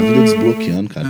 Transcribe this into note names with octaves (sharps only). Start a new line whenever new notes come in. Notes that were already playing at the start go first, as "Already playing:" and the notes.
Already playing: A3